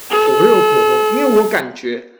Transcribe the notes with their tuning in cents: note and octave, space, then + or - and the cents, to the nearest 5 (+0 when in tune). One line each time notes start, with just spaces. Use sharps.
A4 -40